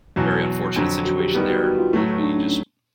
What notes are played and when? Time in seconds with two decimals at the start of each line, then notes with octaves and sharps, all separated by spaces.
0.16 E2 B2 F#3 F#4
0.76 F2 D3 F#3
1.05 F#4
1.20 G4
1.34 D#3 G3 B3 G4
1.50 F#4
1.64 F#4
1.79 F4
1.93 A2 F#3 A3 E4
2.19 D#4
2.23 D4
2.38 C#4